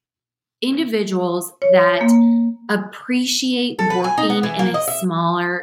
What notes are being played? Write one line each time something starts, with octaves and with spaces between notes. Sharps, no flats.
C#5
A#3
A4
B4
G#5
D#4
B3
E3
A#3
D#5
E5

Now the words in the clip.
individuals that appreciate working in a smaller